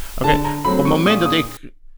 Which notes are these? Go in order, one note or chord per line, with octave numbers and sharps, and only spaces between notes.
D3 A5
A#5
F#3 A3 C4 B5
C#6
A#2 D#6
D#6